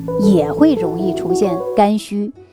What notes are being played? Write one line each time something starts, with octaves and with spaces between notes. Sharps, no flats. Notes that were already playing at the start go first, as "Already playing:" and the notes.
Already playing: A1 A2 E3 C#4
B4
A4
A4
F#4
E4
F#4
F#4
C#5
B4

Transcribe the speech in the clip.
也会容易出现肝虚